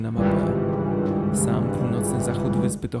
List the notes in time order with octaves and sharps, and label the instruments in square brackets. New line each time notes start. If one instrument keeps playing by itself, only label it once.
[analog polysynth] G#1 C#2 G2 C#3 E3 G3